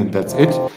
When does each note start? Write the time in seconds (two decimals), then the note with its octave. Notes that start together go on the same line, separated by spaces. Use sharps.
0.24 F2 C3 F3 G#3
0.35 A#3
0.46 G#3